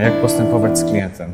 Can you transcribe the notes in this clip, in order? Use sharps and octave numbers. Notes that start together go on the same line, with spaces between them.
D#3 D4 E4
E2
E2